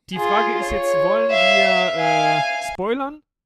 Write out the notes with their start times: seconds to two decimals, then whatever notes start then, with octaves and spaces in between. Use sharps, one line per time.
0.14 F4 G#4
0.62 C#5
1.31 E5 F5
1.96 F5 G#5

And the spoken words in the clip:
Die Frage ist jetzt, wollen wir äh, spoilern,